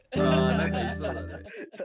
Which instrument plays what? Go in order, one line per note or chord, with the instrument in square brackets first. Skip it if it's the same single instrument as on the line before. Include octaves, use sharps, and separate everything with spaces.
[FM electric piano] E2 G3 D4 D5 A6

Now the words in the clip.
ああ、なんかいそうだね。